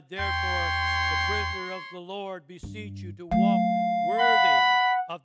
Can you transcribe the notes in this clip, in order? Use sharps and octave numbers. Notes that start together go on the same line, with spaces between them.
E2 C#5 G5 C6
G2
F#3 A3 F5
F#5 B5